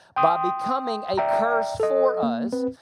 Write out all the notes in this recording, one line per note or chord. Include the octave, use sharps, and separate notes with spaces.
G5 C6 D#6
D5 E5 G5 A#5
A4 D#5
A#3
C4 B4